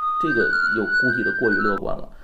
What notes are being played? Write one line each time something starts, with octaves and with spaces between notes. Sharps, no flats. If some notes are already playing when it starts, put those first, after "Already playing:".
Already playing: D#6
G6
F#6
F6
F#6
G6
F#6
E6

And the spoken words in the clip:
这个有估计的过于乐观了。